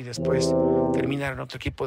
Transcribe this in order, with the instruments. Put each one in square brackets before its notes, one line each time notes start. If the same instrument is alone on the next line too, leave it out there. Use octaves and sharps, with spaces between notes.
[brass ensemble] E2 C3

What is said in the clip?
y después terminar en otro equipo